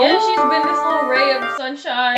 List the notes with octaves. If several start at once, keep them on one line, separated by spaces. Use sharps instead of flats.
A4
D4
D4
D#5
G4
F5